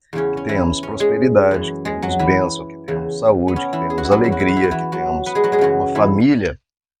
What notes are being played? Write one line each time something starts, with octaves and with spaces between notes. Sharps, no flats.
E2 C#3 E3 C#4
C#4
E3 E4
C#4
G#3 G#4
F#2 E3
G#3 G#4
F#3 F#4
E3 E4
E2 C#3 E3
B3
C#4
E3 E4
G#4
F#4
E4
F#3 F#4
E2 E3 E4
F#4
E4
F#4
E4
F#4
E3 E4
F#3 F#4
B3 B4
G#3 G#4
F#3 F#4
G#3 G#4
F#2 C#3 E3 F#3 F#4
E3 E4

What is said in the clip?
que tenhamos prosperidade, que tenhamos bênção, que tenhamos saúde, que tenhamos alegria, que tenhamos uma família